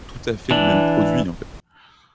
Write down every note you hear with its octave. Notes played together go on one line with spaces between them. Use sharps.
E3 D4